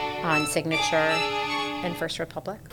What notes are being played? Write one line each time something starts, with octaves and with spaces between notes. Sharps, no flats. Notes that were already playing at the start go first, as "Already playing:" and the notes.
Already playing: D4 F#4 A4
E6
D4 G#4 D6
E6
C#6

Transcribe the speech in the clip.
on Signature and First Republic?